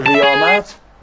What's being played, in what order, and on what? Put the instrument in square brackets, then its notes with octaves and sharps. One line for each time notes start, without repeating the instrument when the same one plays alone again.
[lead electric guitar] A5
E5
G#4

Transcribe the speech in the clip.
قیامت